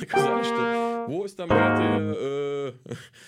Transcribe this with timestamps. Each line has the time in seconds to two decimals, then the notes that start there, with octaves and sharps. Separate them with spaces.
0.14 A#3 G4 G5
1.51 D#2 G#2 G#3 A#3 F#4 A#4 C5